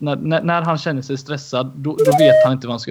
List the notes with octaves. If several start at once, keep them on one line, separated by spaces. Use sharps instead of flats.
A4
C5
F#5
D#5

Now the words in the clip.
När, när, när han känner sig stressad då, då, vet han inte vad han ska